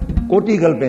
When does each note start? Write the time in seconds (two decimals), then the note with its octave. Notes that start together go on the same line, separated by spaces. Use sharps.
0.02 C#4
0.09 D#3
0.17 A#3